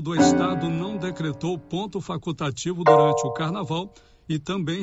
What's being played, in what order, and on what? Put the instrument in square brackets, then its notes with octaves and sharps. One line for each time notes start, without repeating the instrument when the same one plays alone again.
[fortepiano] F2 D3 C#4 G4 F#5
[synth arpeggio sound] A#4 D5 F5 F#5 A#5 C6